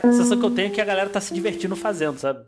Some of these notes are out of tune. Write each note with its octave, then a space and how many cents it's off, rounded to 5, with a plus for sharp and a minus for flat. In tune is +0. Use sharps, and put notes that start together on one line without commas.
B3 -40
G4 +45
F4 -45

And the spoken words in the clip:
a sensação que eu tenho é que a galera tá se divertindo fazendo, sabe?